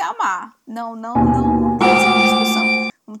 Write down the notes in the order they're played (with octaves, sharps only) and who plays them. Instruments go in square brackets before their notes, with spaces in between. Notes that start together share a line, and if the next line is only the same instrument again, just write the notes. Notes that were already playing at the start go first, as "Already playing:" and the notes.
[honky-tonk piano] D#2 B2 G#5
[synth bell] G#3 A3 F#5 [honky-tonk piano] C5 G#5 [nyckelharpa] D6